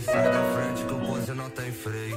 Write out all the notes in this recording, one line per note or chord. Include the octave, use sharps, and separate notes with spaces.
D#5
B2 F#3 C#5 E5
B4 D#5
A#4 C#5
B2 F#3
A#2 F#3